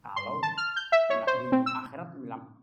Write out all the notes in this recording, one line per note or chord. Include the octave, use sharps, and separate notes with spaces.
C6
A5
F6
G6
E5
C#5
C5
C4
E6